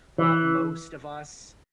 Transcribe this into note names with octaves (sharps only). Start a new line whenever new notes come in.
E3